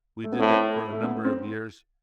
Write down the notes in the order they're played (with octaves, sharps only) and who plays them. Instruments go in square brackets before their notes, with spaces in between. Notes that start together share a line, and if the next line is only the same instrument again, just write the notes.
[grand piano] A3
B3
[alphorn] A2 [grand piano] C4
[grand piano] A3
B3
C4